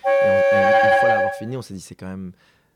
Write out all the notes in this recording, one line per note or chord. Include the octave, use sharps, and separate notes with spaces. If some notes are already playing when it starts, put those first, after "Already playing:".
C#5 G5